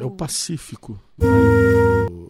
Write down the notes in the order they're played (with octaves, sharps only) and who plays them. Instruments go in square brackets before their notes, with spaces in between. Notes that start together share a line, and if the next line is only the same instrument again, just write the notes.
[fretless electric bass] E2 G#2 C4 [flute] A#4